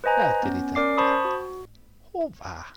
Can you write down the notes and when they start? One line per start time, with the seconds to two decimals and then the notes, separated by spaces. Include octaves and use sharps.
0.04 B4 C5 D#5 G#5 A#5
0.43 B3 C#4
0.75 C#4 A#4 D5 D6 C7
0.97 C5 A5 B5 C#6 D#6
1.25 F#4